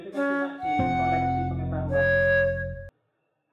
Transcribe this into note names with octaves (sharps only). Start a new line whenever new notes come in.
C#4
F#5
F1 F3 C4
C#5